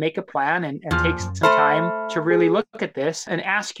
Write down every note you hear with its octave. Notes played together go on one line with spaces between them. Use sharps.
E2 A#2 F3 F6
F#2
A3 A4 C5 E5 B5 F6
G#4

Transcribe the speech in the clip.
make a plan and, and take some time to really look at this and ask